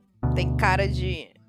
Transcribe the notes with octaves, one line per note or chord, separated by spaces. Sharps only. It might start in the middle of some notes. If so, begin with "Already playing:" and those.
D2 B2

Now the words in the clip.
tem cara de.